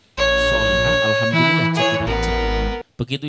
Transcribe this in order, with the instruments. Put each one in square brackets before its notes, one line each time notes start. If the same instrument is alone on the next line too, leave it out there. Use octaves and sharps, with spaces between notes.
[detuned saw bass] A#1 [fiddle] C#5
[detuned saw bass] E3 [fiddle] E4
[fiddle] G#4 C#5
[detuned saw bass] A1 [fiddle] B3 A#4
[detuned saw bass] G#1